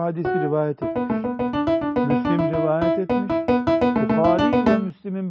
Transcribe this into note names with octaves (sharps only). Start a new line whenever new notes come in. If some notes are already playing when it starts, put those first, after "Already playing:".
F#4
E4
B3
A3
B3
B3
D4
E4
D4
B3
B3
D4
E4
E4
E4
B3
E4
B3
E4
B3
A3
A3
E4
D4
B3
A3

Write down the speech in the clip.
hadisi rivayet etmiş. Müslim rivayet etmiş. Bukhari ve Müslim'in